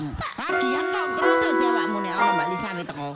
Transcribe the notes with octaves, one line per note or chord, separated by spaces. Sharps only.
F#4 F5
E4 F#4 B4
A#4 F5 A#5 D6